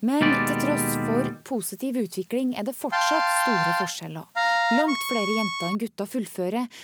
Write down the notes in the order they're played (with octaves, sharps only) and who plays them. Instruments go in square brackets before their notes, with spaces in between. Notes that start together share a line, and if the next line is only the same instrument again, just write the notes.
[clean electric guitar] D#2 B2 G3 G#3 D5
[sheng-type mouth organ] F5 G5 A5 C6
F5 A#5
C#6